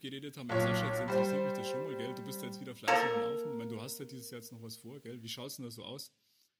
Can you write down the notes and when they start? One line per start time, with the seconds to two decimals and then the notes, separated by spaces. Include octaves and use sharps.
0.49 B1 A#2 C#5
1.08 G3 C5
2.88 A#3 A4 A#4